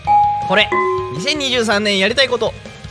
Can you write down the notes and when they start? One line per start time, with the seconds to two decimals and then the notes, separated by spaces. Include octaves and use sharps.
0.07 G#5
0.72 F#4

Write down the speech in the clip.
うこれ !2023 年やりたいこと